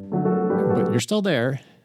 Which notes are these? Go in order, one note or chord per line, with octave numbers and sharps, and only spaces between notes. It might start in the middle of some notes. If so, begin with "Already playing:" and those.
Already playing: G2
D3 F#3 A3
F#4 A4
G2 G4 B4
F#4 A4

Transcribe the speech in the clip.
But you're still there,